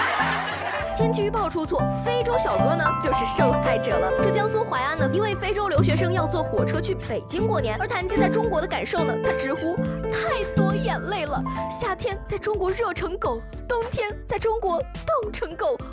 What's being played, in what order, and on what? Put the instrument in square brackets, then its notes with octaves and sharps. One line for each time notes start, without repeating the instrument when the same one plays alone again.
[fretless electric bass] E3 C4 [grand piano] G5 C6
[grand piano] D5
E5
G5
[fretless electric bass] E3 C4 [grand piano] E5 A5
[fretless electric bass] C3 G3 C4 [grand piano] D5 G5
[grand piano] D5 G5
E5 A5
E5
[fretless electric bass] C3 G3 C4 [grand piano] D5 G5
[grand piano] C6 E6
G5 C6
[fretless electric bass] C3 G3 C4 [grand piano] E5 A5
[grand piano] D5
C5 E5
A4 D5
C5
[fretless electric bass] C3 G3 C4 [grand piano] A4 D5
[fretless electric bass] A2 G3 C4 [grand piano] C5
[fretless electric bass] A2 G3 C4
[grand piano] C5 E5
D5 G5
C5 E5
[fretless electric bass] A2 G3 C4 [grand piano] A4 D5
[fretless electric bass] A2 G3 C4 [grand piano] A4
[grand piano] A4
[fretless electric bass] E3 A3 D4 [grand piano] C5
[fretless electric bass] E3 A3 D4 [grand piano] A4
[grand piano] C5
[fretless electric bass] E3 A3 D4 [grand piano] C5
[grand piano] A4
C5
[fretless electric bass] E3 A3 D4 [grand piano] C5
[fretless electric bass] E3 C4
[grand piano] C6
E5 A5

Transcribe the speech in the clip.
天气预报出错，非洲小哥呢就是受害者了。说江苏淮安呢，一位非洲留学生要坐火车去北京过年，而谈及在中国的感受呢，他直呼太多眼泪了。夏天在中国热成狗，冬天在中国冻成狗，